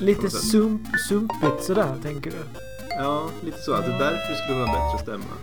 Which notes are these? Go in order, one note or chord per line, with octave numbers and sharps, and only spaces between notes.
D#3 A3
A3
F#6 A6
A#5
D4 A#4 C5
E4
F5
E5
D2 D5 G#5 A#5